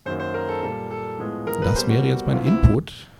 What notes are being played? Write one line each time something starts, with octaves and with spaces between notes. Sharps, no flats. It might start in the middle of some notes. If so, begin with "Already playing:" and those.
F#2 D#3 F#3 A#3 C5
C5
A#4
A4
A#2 G3 A#3 A4
A4
A2 F3 G#3 B3
A#4
B4
B2 G3 A#3 C5
F#4
D2 C3 E3 F4
E4